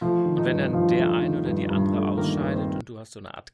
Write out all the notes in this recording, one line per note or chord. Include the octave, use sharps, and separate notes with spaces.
F3 A3 F4
D#3
D#4
G2
G2 F3 F4
A3
D#3
G2
G2
A3
D#3 A#3 A#4
G2
C4 C5